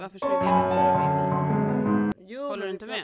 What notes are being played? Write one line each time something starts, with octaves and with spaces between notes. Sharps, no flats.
C#4 A5 C#6
F#2
G#5 B5
F#2
F#5 A5
C#4
D3
F#2
D3
G#3
B3
G#2